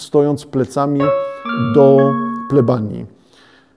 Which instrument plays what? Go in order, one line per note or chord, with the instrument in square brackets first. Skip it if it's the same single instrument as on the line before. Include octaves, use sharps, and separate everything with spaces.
[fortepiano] C#5 E6
[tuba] A#3 [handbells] D6 F6
[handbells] C#6 G#6